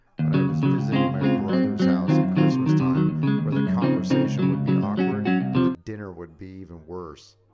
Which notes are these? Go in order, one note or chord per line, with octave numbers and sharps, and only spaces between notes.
D#2
C#3 F#3
D#2
C#3 F#3
C#2
C#3 G#3 C4 F4
C#2
C#3 G#3 C4 F4
G#2
F#3 C4
G#2
F#3 C4
F#2
D#3 F#3 C4 F4
F#2
D#3 F#3 C4 F4
C3
D#3 F#3
C3
D#3 F#3
D#2
C#3 G#3
D#2
C#3 G#3
F#2
C#3 F3 C4 D#4
F#2
C#3 F3 C4 D#4
C#2
C#3 F#3
C#2
C#3 F#3
G#2
F#3 C#4 F#4
G#2
F#3 C#4 F#4
C2
C3 F3